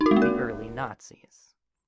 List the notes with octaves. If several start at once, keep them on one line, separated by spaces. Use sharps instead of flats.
D#4
F#4
G#3
A#3
A#4